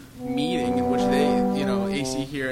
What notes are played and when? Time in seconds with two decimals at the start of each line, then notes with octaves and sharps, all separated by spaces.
0.19 B3
0.62 F#2
0.99 G3
1.97 C3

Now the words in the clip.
meeting in which they, you know, AC here